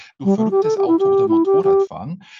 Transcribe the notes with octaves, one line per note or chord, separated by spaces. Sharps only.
G3
A3
G4
A4
G4
E4
G4
E4
G4
G4